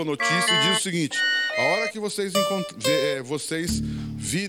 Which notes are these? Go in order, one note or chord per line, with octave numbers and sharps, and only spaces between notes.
A#3 C#5 D6 B6
A3 A6 C7 F#7
F#6 A#6
D#5 C7
D5
C5
D1